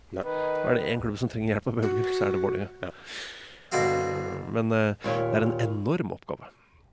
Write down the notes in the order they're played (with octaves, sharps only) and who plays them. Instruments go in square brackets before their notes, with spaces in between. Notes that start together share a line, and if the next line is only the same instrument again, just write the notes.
[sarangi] D#3 [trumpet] B4
[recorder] F#4
[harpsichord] B2 D3 C4 F#4 F5
[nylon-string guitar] D#2 A#2 C#5